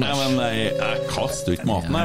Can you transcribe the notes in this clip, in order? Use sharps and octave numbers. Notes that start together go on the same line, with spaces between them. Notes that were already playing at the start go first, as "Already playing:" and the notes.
C#4 C#5
D#3
C3
G#3